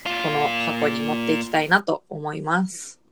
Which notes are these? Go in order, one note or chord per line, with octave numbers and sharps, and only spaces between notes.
A#2 F4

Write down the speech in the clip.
この箱に持っていきたいなと思います。